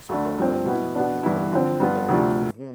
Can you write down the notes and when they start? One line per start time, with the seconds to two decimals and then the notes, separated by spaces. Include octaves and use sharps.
0.09 D2 D3 A3 D4
0.38 G2 F3 C4
0.66 B2 B3 E4
0.95 B2 B3 D4
1.23 G2 E3 B3 E4
1.52 D3 F3 C4
1.80 G2 F3 B3 F4
2.09 D2 C3 F3 A3 D4